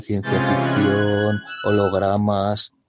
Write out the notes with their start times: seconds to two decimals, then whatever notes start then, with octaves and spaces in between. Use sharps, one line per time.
0.22 C3 E3 G#3 C#4 F4 G6 A6
0.63 F#6 G#6
1.46 E6 F#6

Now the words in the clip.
ciencia ficción, hologramas,